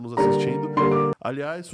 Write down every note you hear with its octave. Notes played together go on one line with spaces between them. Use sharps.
D3 G3 A#3 A#5
D3 G3 A#3 C6
D6